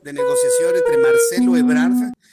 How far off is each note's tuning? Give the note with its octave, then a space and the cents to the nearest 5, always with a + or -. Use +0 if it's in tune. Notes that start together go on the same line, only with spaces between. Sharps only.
B4 +5
A#4 +0
B3 +5